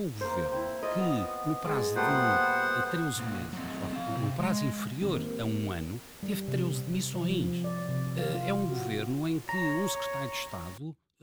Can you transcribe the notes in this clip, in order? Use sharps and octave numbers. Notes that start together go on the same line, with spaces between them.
A#3 C5
C4 E4
F4 D5 D#5
B3
G#3 D5
A#2 G3 A3 B3 C5 F#5
B1 A#3
F#3 C4
C4 F5
C3
G#3
E2 A#2 D#3 E3 C4 D#4
A#3 C4 G4 A#4
G3
C3
F3
D5
C3
F5
F4
F#4
C#5 A#5